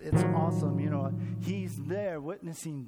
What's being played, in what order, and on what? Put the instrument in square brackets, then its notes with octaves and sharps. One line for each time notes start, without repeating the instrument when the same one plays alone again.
[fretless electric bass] A2 D#3 F3 F#3